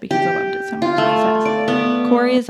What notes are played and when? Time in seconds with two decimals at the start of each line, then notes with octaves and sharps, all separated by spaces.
0.11 G4
0.82 F4
0.98 A3
1.45 D5
1.68 B3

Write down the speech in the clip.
because I loved it so much. It says, Corey is